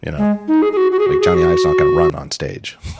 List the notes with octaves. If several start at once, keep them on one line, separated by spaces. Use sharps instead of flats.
G#3
D#4
G#4
G#4
F#4
F#4
G#4
F#4
G#4
F#4